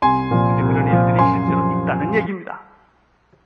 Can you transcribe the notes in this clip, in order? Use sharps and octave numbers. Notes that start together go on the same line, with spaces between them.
C2 G#5 C6
A#2 F3
C2
A#2 F3
F#2 G#5 C6
F3